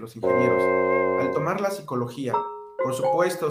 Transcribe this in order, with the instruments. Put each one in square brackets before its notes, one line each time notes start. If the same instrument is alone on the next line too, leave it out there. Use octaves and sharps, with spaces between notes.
[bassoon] F#2 [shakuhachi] C5
[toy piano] G#4 A#5 E6
F#4 C5
C5 G5 G#5